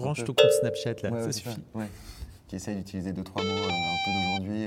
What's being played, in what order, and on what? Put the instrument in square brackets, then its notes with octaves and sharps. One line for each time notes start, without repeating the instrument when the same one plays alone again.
[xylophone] A4 A#4 C5 D5 E7
[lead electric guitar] A4
G5